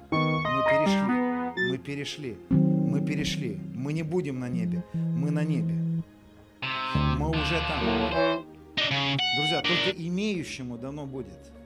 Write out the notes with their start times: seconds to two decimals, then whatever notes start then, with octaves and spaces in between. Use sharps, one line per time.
0.12 D#3 B3 C#6
0.45 D#5 C6
0.66 A#5 A#6 C7
0.86 G3
1.09 B3
1.57 F#3 A6
2.51 D#3 F#3 C4
4.53 F3
4.94 E3
6.63 C3
6.95 D2
7.33 F3 D4
7.81 A2 F#3 A#3
8.12 E3 C5 C#5
8.78 D4 D#4
8.91 C#3
9.19 F#5
9.65 D4 A#4